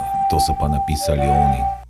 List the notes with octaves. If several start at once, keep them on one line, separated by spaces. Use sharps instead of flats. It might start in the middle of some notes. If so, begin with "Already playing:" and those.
Already playing: G5
D5
F#5
G5